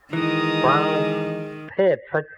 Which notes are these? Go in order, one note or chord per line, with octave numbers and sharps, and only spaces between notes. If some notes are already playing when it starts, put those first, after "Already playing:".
D#3 E3 G#3 A#5 D#6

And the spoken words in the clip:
ฟังเทศพระ